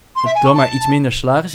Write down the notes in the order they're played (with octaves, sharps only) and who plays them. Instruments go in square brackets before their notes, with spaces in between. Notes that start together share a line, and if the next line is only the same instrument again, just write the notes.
[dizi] C6
E5
G#5
C#6
A5